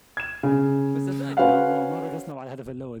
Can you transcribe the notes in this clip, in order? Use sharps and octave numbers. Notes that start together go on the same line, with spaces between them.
G#6 E7
C#3
C#4 F#4 B4 C5 F5 F#5